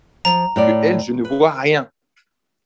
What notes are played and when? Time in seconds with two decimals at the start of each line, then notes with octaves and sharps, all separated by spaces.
0.25 F3 A#5
0.56 A2 C#5 D5
1.25 B4